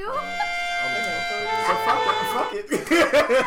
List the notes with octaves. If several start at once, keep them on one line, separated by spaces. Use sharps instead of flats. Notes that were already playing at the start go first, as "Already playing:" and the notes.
F5 G5
A4
B4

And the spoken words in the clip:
It was. I don't Okay, so we're gonna- So fuck that. Fuck it.